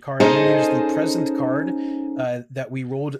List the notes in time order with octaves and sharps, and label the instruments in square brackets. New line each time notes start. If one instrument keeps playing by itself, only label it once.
[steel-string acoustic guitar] C#4 D#4 G#4 A4 C5 D#5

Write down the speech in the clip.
card. I'm going to use the present card uh, that we rolled.